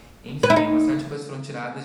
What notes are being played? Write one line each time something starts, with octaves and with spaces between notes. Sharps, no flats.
B4
E4
D#4